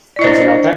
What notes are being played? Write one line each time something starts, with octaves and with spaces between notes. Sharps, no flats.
D4 E4 C5 D5 D#5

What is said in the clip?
Entonces la otra